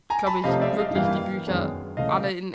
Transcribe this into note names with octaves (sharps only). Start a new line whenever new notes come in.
G#5 A#5
A5 B5
C3 F3 A3 C#4 D#5 F5
D5 E5
D#5 F5
G2 E3 G3 A#3 F5 G5
F#2 D#3 G#3 B3 D4
C#2 C#3 E3 A3 D#5 F5